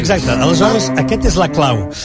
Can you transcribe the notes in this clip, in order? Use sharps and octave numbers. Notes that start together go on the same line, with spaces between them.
C3
D3